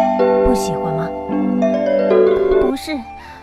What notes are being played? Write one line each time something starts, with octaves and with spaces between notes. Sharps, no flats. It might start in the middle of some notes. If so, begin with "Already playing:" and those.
Already playing: G3 B3 D4 E5 G5 A5
G4 B4
G3 B3 D4
E5
D5
C#5
B4
F#4 A4
G4
F#4
G4